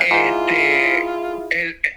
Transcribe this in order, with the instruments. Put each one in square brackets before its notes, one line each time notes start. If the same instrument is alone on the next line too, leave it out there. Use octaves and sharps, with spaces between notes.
[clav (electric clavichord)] G#2 C5 [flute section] E4 G#4 E5 [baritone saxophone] F4